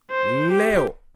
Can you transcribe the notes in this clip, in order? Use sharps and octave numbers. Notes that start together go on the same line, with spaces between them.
C5
G4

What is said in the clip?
Leo